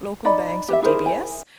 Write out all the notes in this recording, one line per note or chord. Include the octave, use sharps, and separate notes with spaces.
D#4 D5 D#5 B5
G4 E5
E4 G#4 A#4 C5
G#5